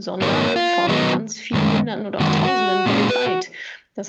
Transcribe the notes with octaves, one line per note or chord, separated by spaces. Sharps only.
G#2 D#3 F#3 B3 D#4 A#4 C#5
F4
D#3 F#3 B3 D#4
F#2 D#3 G#3 C#4
F#2 D#3 G#3 F#4
A#2 G#3 C#4
B4